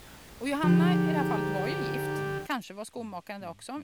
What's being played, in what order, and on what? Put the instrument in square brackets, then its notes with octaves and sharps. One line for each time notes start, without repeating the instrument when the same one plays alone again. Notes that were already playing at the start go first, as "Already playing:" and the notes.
[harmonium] G#2 [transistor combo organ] D3 G4 [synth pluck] F3